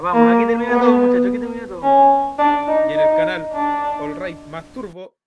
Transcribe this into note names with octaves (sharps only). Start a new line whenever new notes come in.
A#3
B3
C#4
D4
D#4
D#4
D4